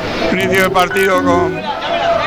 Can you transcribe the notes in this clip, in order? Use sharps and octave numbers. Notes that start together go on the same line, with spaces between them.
E5
B1
G4
F#6
F#2
F#4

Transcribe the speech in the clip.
inicio de partido con,